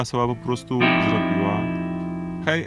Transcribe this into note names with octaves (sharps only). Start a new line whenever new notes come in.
F3 C4 D#4 E4 G4